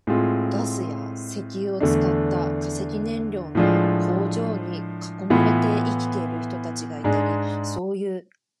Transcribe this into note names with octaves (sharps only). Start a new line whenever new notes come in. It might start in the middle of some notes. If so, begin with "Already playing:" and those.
A2 G#3 C4 F4
E2 D3 A3 D4
A2 F3 G#3 D4 F4
A2 E3 B3 F4
G#2 G#3 D4